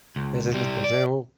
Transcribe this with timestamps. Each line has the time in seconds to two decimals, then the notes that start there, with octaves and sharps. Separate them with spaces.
0.16 C#2
0.52 C2 G3
0.84 D5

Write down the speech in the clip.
Ese es mi consejo,